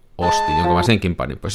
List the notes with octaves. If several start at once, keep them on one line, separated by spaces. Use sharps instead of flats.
G#3 A5
F3